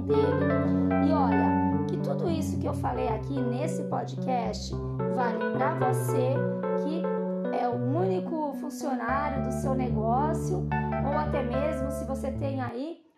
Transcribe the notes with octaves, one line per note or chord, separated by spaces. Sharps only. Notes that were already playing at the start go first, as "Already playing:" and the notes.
Already playing: F#2
D3 A4
B4
C5
F#2 D5
C5 E5
F#2
F#2 E5 G5
F#2
F#5 A5
G3
D3
G3
F#2
C3
C2
A4
C3
C3 B4
F#3
C3
F#3
C2
C3
F#3 A4
B4
A3
B4
C3
C5 E5
B2 A4 C5
B2 A4
F#3 B4
F#3 A4 C5
F#3
A4 C5
F#3
B3 B4 D5
B2
F#3
B3
B3
B3
D2 E5 G5
D2
D2
D2
D3
D2
D2 F#5 A5
E5 G5
D2
D5 F#5
D2
B4 D5
D2 C5 E5
D2
A3
A2